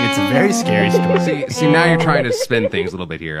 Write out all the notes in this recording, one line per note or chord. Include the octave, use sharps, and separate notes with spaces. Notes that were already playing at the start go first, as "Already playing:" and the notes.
Already playing: C#4
D4
B3
A#3
F3 C4
E3 B3